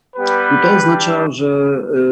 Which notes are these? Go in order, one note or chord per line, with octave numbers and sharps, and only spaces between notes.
G3 B3 G4 B4
G3 D4 G4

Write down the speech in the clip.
No to oznacza, że